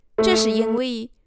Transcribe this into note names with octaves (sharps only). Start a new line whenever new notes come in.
A3